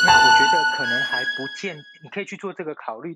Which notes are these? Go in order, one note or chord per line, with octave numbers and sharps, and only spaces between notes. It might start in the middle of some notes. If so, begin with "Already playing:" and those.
Already playing: F#6
A5
G#6